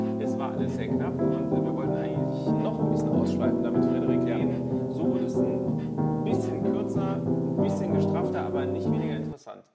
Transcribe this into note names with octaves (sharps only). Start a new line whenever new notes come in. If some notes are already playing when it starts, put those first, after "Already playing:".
Already playing: A2 F#3 C4
A2 F#3 C4
F#1 E2 C3
F#1 E2 C3
D#2 D#3 G3 C4 E4
D#2 D#3 G3 C4 E4
C2 C3 D#3
C2 C3 D#3
E1 D#2 D#3 A3 D#4
E1 D#2 D#3 A3 D#4
F#1 F#2 F#3 B3 E4
F#1 F#2 F#3 B3 E4
E2 C3 F#3 B3 E4
E2 C3 F#3 B3 E4
E1 E2 C3
E1 E2 C3
E2 B2 G3 C4
E2 B2 G3 C4
E1 D#2 D#3
E1 D#2 D#3
A1 A2 G3 C4 F#4
A1 A2 G3 C4 F#4
E2 C3 E3
E2 C3 E3
G1 G2 D#3 G3
G1 G2 D#3 G3
G2 F#3 C4
G2 F#3 C4
D#2 D#3 A3